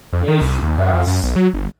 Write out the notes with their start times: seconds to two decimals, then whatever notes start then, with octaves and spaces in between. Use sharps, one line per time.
0.13 F2
0.28 D#3
0.42 C2
0.63 D#2
0.78 F#2
0.93 F2
1.07 F#2
1.23 B1
1.36 F#3
1.54 G1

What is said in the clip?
que é eficaz.